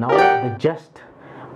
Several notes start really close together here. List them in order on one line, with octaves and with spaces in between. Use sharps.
A#4 G4 D5 G5 F#5